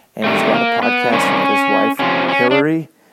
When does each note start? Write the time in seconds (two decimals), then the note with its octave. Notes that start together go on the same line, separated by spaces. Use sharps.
0.24 C3 D#3 G3 A3
0.54 A#3
0.83 B3
1.12 C3 D#3 G3 C#4
1.99 C3 F3 C#4
2.28 C#4
2.51 D4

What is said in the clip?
and he's got a podcast with his wife Hillary,